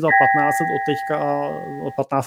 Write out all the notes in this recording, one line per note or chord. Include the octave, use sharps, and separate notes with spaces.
G5 G#6 A#6 B6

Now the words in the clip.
za 15 let od teďka, 15